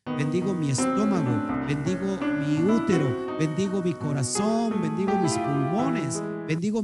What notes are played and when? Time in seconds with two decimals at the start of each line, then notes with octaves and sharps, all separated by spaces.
0.06 D#3 B3
0.42 D#3
0.78 F#3 C4
1.02 C#4
1.14 A3
1.26 D4
1.49 C2
1.86 C#4
2.20 C#4 D4
2.57 B2
2.68 E4
2.92 C4 F#4
3.28 D#4
3.64 D#4
4.01 B2
4.35 F#3 G#4
4.71 A3
5.07 A3 G4
5.24 E4
5.31 F4
5.43 G4
5.55 F4
5.78 E3 E4
6.14 G#3